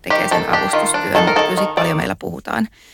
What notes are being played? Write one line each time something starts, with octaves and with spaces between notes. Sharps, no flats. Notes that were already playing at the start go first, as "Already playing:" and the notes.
D#3 G4
D#3 A4
D4 G4
D#3 F4
D4
D#3 A4
A#4
D#3 A4
D#3
D#3 D5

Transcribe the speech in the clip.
tekee sen avustustyön, mutta kyllä siitä paljon meillä puhutaan,